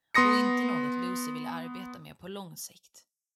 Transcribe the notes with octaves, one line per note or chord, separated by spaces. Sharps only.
B3 C6 D#6 A#6 C#7